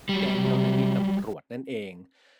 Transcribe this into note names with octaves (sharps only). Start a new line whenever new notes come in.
F#3 G3
C3